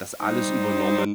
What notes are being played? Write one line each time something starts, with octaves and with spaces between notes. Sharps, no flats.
G3 D#4 C5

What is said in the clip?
das alles übernommen